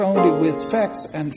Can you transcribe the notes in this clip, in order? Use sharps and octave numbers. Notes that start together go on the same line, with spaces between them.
A#3 C#4 G#4 A4 F5 C6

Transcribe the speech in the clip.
only with facts and